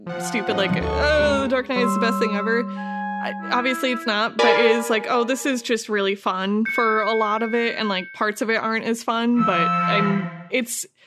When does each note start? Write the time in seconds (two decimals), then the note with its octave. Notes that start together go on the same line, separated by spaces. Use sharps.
0.06 F3 F#5
0.48 C#4 D#4 D#5
0.81 D2 A4 D#5 C#6
1.17 F#2 G#3 C#4
1.76 G3 C#5 C6 E6
2.77 G#5
3.42 E4
4.39 A#4 D5 G#5 B5
6.65 G6 C#7
9.36 F3 E6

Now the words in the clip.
stupid like oh the Dark Knight is the best thing ever. I, obviously it's not, but it is like oh this is just really fun for a lot of it, and like parts of it aren't as fun. But I'm it's